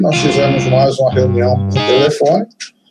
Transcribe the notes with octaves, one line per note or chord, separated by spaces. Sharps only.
C2 F4
G2
D#4 G#4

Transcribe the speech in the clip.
nós fizemos mais uma reunião por telefone